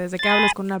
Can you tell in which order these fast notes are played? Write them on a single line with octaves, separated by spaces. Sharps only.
A6 C6 D#6 B5 G#5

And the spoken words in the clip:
Desde que hablas con una